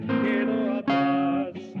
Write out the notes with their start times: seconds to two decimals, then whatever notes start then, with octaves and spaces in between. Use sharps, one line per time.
0.09 A#3 C4
0.88 C#4 F5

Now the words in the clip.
quedó atrás,